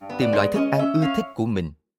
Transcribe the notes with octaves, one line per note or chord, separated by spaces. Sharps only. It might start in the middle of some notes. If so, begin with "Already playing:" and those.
Already playing: G2
B3
D5
G#3
C#4 D#5
C#4 E5
C#4 F5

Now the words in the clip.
tìm loại thức ăn ưa thích của mình.